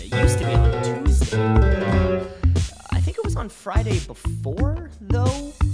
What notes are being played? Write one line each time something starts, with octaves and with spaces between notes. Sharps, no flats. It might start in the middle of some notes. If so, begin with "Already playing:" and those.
B2 B3
A#2 A#3
A#3
B2 B3
A2 A3
G3
F#3
G2 G3
F#2 F#3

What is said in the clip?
used to be on Tuesday, then uh, I think it was on Friday before, though.